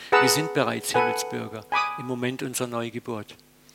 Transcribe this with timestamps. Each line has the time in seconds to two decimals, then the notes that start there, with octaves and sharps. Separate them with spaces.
0.12 G#4 B4 F#5 A5 A#5 E6
0.94 A4 B4 F#5 G#5
1.72 G#5 B5 D6 D#6